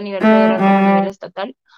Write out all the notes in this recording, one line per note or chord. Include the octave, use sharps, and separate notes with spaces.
A3
G3